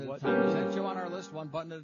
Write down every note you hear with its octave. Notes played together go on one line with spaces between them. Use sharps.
G3 A#3 B3 C#4 G4 A#4